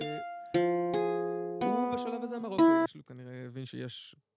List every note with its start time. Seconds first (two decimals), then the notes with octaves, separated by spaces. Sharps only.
0.01 F5
0.54 F3
0.94 G#4
1.61 B3
2.58 E4